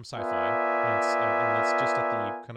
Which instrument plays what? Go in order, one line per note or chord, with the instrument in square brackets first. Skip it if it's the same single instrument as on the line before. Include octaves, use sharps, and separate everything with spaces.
[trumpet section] B3 F4 A#4 D5 E5 G#5